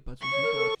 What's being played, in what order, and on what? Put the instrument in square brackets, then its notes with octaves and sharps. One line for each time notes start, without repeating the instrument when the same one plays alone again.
[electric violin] C#6
[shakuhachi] C#5
A#4
A4